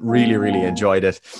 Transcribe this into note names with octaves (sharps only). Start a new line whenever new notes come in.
A#2 G#3 C4 F5
F5
G#5
G#5